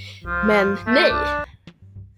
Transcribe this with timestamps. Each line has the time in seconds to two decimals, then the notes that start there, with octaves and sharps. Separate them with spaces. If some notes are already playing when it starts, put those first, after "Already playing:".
0.24 F3
0.87 A3
1.09 D4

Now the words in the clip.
Men nej!